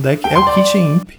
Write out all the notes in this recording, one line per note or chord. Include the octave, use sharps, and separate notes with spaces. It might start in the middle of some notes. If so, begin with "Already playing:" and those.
G5
C6
D5